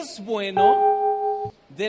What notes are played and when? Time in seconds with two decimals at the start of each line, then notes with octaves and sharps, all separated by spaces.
0.57 G#4 G5